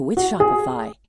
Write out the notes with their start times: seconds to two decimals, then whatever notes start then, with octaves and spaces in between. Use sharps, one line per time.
0.17 F#4
0.40 G#4